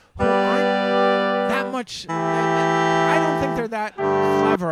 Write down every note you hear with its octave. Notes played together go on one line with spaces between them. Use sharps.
G3 B3 G4 B4 D5
E3 A3 G4
G2 D3 A3 G4